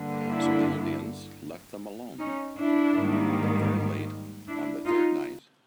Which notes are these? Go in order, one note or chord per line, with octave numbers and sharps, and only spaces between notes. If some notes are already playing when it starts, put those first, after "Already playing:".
Already playing: G2 D3 G3 A#3
D4 E4
C#4 D#4
D4 E4
G#2 D#3 G3 A#3
D4 E4
D#4 F4